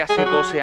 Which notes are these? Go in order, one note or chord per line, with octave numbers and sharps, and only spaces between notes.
G#4
F#3
F#4